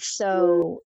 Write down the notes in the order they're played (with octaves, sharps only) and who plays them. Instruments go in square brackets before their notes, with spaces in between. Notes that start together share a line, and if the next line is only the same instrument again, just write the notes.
[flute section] F4 C5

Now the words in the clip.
so,